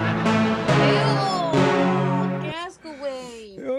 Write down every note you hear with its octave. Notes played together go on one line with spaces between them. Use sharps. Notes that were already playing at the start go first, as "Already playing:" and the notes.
Already playing: A2 E3
A3
C#3 E3 G#3
C#3 F#3